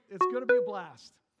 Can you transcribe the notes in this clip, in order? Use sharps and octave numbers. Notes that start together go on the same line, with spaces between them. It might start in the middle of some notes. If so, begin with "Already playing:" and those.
F#4
B4